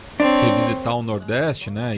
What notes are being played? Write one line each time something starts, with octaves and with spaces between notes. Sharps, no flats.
C4 D4 C#5